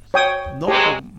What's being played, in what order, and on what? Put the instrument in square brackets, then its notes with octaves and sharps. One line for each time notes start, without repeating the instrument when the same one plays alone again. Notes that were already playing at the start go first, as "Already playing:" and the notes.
[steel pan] C#5 G5 D#6
[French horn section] F2 F#3 G#3 [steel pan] G4